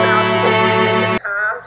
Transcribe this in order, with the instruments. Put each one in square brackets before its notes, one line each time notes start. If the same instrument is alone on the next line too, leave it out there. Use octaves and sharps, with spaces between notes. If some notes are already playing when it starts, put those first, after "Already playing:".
Already playing: [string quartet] A2 F#3 A3 E4
A4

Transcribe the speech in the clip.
now, if you would take a time